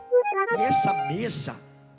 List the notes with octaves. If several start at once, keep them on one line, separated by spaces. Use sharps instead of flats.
B4
G#5
G4
A#4
G5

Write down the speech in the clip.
E essa mesa,